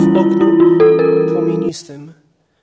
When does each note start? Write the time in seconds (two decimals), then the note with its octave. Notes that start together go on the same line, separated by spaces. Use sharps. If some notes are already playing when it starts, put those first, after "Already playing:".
Already playing: E3 G3 C#4 E4 F4
0.15 F4
0.41 E4
0.60 F4
0.80 A4
0.99 A#4